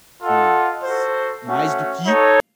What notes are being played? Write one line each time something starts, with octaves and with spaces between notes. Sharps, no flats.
F4 A4 D#5 F#5
F#4 A4 C5
A3 C#4 F#4
D#4 A4 C#5